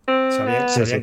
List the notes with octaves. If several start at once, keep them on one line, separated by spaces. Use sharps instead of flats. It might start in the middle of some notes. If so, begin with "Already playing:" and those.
C4
B3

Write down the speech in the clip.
Sabían, Sí, sabían sí.